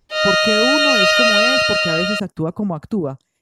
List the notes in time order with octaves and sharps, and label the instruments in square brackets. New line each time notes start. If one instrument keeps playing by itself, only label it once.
[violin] D#5 F6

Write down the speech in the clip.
por qué uno es como es, porque a veces actúa como actúa